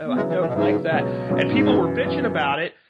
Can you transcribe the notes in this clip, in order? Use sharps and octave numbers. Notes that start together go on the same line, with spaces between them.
C#3 F#3 G#3 B3 E4
E3
E3
B2
G#2 C#3 F#3 B3 E4
C#2 B2 F#3 C#4
C#2 G#2 B2 F#3 C#4
G#2
F#2 E3 B3 F#4
F#2 E3 B3 F#4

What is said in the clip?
Oh, I mm-hmm. don't like that." And people were bitching about it,